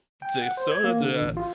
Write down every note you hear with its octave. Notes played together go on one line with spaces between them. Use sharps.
G5
F#5
C5
G#6
A#3
D3
A1
F4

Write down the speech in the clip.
dire ça, là, de-